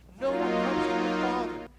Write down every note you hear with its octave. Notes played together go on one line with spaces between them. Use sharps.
F#3 A#3 D#4 F4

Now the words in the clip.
No one comes to the Father